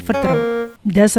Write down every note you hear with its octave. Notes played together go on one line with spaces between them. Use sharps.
C#4
C4
A#3